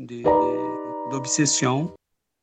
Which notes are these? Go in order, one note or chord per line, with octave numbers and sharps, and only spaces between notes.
D#4 G4 B4 D5 D#5 A#5